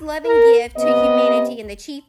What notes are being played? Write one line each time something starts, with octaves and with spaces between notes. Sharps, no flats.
A#4
C3 B3 D#5